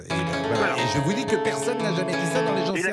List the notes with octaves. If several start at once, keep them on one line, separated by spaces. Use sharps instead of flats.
E3 C#4
C#3
C#4
A3
C4
C#3
C#3 D#4
C#3
C#3
A3
C#3
A3
E3
C#3
E3 C#4
E3 A3
C#3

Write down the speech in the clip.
Et ben voilà. Voilà. Et je vous dis que personne n'a jamais dit ça dans les gens Et la,